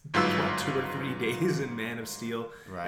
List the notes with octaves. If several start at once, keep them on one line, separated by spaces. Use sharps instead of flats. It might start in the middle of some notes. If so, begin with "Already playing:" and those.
G1 G#2 F#3 F4 B4 E6